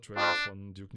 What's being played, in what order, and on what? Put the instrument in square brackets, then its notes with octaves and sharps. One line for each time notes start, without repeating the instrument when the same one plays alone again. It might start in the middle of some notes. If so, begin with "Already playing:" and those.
[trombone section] F2 [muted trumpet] D4